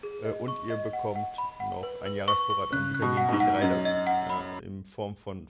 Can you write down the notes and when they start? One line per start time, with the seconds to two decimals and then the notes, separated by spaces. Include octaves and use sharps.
0.03 G#4
0.25 D#5
0.48 C#6
0.70 D#5
0.93 F#5
1.16 F#5
1.38 B5
1.60 F#5
1.83 B4
2.06 B4
2.28 C#6
2.50 C#6
2.72 C#3 F#6
2.95 F#6
3.02 B2
3.17 F#5
3.28 B2
3.32 G#2
3.40 F#5
3.62 F#2 D#5
3.85 D#5
4.07 F#5
4.30 B5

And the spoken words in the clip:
Äh, und ihr bekommt noch ein Jahresvorrat an Vitamin D3 dazu, ja, in Form von,